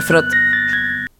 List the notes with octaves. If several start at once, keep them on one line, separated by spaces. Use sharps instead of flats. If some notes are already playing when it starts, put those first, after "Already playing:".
Already playing: F2 C#3 F#3 B3 F#6 A6
F#6
A#6
A6
G#6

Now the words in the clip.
För att